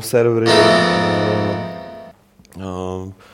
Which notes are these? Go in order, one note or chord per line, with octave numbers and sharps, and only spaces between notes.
F2 G#2 D#3 A3 B3 C4